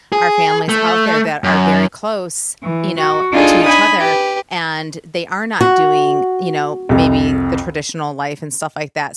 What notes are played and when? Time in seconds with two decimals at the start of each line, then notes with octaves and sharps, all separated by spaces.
0.12 G#4
0.69 A3
1.44 F#2
2.61 E3
2.98 F#4
3.31 D4 D#4 F4 G#4 A4
3.64 G#5 B5 D#6
3.99 G4 B4
5.61 F#4
6.89 C2 F2